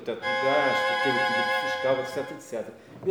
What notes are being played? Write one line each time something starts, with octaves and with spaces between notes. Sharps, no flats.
C5 F#5 G#5 G#6